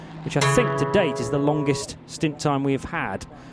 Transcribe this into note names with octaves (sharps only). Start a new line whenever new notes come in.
C#3 E3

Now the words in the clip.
which I think to date is the longest stint time we have had,